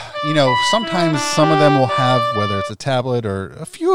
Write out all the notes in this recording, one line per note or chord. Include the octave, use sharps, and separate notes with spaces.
D5
B5
E4
D4
G4
D5
D5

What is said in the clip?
you know, sometimes some of them will have whether it's a tablet or a few